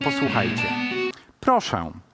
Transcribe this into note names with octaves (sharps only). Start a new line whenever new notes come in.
C#4
A#2 G#3
D5 A5
B3
F#4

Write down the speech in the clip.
Posłuchajcie. Proszę,